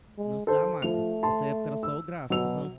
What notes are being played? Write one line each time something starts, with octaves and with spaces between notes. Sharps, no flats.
G#3
D#3 A4 C5
F3 A3 F7
A5 C6
E6
B2 F#3 E6 F7